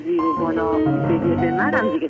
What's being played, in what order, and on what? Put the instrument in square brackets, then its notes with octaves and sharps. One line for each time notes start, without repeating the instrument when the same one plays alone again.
[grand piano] C6
D#2
A4
D#4
C#3
G#1
G1
F#5
G#2
C5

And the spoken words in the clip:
زیر و بالا بگه به منم دیگه